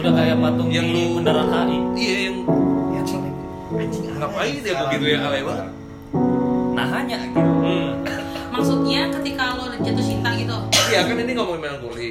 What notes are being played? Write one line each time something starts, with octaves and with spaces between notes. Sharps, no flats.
A2 E3 B3
F#3 B3 A4
C#3 F#3 C#4 E4 A4
E3 A3 E4 A4
C#3 A3 E4
C#3 F#3 B3
E3 C#4 E4
E3 C#4 A4
A2 F#3 C#4 E4
F#3 B3 E4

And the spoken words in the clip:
Udah kayak patung Yang di lu- bundaran HI. Iya, yang yang paling anjing Ngapain dia begitu ya, alay banget? Nah hanya gitu. Hmm. Maksudnya ketika lo jatuh cinta gitu. Iya kan ini ngomongin melankolis.